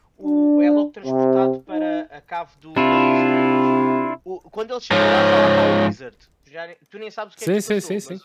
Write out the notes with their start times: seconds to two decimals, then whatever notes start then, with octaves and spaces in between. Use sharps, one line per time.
0.23 D4
1.05 C3
1.70 D#4
2.77 C3 D4 E4 F4
4.91 G#2 F3 C#5